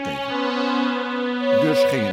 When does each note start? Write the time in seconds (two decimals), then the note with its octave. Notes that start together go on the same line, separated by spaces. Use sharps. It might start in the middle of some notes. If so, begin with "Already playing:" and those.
Already playing: C#4
0.29 B3 C5
0.86 B3
1.40 B3 C#5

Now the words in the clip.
tegen. Dus ging het